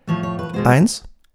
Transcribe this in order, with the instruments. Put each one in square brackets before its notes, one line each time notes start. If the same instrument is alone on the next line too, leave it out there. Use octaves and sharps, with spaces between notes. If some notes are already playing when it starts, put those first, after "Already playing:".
[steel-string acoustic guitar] A2 F3 A3 C#5
C#5
B4
B2 G#3 B3 C5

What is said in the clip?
Eins,